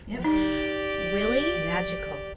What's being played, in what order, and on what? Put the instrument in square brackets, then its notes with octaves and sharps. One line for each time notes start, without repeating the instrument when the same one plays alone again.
[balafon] D#4 [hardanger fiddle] G4 D5